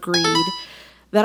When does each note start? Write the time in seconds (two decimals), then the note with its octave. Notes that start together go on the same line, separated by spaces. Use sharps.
0.14 G#5
0.25 A4
0.35 B5